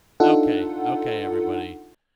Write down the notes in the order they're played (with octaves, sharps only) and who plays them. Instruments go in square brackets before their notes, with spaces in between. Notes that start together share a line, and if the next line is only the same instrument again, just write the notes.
[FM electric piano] D4 D#4 F4 A4 F#5